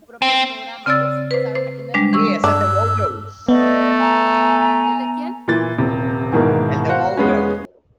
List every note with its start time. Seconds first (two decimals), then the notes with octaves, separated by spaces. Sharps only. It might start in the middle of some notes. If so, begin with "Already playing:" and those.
0.22 C4
0.86 C#3 C4 D5 E6 A6
1.31 B4 C5
1.55 C5
1.94 G3 G#3 D4
2.13 E3 C#6 E6
2.44 G2 D4 E6
3.49 A3 B3 D5 D#5
3.99 G#5 A#5
5.48 A#2 E3 A6
5.78 D#1 C3
6.33 G#2 B2 D#3 E3 A#3
6.89 F#4 C5 F5 F#5
7.17 E2 G#3 B3 C#4